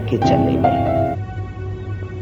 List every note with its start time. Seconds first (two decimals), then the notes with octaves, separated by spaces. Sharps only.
0.22 E2 C3 E3 G5
0.64 F5
0.86 E5